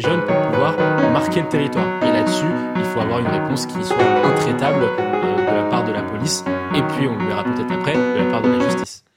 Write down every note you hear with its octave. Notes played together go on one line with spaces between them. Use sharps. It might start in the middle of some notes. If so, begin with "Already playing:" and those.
G#2 B4
D#3 F#3 C#5
G#2 B4
D#3 F#3 B4
C#4
F#2 D#4
F#3
B2
F#3
B2 D#4
F#3
B2
F#3
F#2
D#3 F#3
B2
F#3
G#4
G#2 F#4
B4
D#3 F#3 G#4
B2
C#5
F#3
B4
G#2 F#4
G#4
F#3 F#4
F#4
G#2 D#4
F#3
F#2
F#3
F#2 C#4
D#3 F#3
B2
F#3
B2
F#3
B2 B3
F#3
B2 B3
C#4
F#3